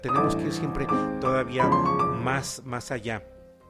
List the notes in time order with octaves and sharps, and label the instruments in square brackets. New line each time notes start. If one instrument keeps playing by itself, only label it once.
[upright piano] D#6
A1 G2 E3 A3 D6
D#2 D#3 G#3 C4 D6
D6
F#1 E2 C#3 F3 G#3 B5
C6
C#6
D6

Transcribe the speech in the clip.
Tenemos que ir siempre todavía más, más allá.